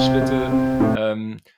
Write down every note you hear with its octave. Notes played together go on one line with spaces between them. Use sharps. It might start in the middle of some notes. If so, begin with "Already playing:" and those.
Already playing: C3 C4 G5
C3
C4
A2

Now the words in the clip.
Schritte ähm,